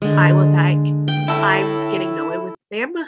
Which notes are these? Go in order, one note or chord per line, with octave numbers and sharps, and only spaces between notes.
D3 G#3
G5
E4 A4